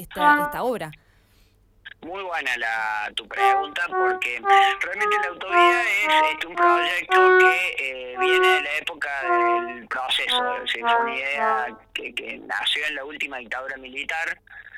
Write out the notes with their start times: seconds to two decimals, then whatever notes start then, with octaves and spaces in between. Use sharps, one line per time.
0.19 D4
3.38 G4
3.91 F#4
4.45 G4
4.98 G#4
5.51 F4
6.05 D#4
6.57 F4
7.11 F#4
8.17 F#4
9.23 F4
10.30 B3
10.83 A#3
11.36 A3